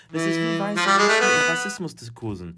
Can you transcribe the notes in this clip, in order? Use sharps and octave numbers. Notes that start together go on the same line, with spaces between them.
E3
F3
G3
G#3
A3
B3